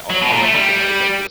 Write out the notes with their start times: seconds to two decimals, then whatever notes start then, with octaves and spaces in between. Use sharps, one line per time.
0.10 F#3
0.22 B2
0.33 A#2
0.44 A3
0.55 G3